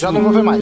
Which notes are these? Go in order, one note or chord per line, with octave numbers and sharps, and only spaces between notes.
G#3 A3